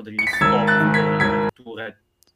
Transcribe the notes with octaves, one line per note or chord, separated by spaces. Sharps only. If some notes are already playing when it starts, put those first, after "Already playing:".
C#7
B6
A6
G#1 E6 G#6
F#6 A6
G#2 D#3
G#6 B6
G#1 G#6 B6